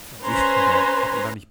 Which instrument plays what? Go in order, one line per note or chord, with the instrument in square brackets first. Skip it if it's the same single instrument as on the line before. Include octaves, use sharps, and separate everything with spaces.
[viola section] C#4 B4 C5 G#5 A#5 C6